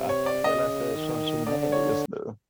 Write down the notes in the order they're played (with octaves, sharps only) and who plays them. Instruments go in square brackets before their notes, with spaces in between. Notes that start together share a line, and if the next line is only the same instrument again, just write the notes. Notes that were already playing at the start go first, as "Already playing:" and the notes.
Already playing: [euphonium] C3
[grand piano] C#5
D5
[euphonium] C#3 [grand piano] D#5
[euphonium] D#3
[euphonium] D3 [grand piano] D5
[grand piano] C#5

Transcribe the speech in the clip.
Att jag läser Jean Genet just nu.